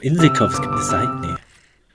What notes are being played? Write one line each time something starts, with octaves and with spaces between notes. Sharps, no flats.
C3 E6
E6
G1 D6
D6
C3 E6